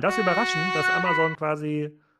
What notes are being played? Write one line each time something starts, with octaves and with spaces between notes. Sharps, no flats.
F#4
F#5
B5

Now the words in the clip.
Das ist überraschend, dass Amazon quasi